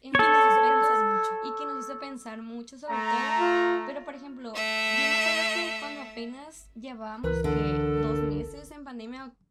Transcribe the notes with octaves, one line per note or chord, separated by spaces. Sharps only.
A4 C#5
A3 A#5
F4
A3 E5
C#2 E3 A#4 B4
D3 A4